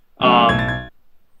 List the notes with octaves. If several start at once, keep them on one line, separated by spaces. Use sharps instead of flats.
C#3 F#3 A3
B1 G#6
A6
G#6